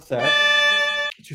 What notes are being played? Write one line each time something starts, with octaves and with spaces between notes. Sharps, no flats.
D5 A5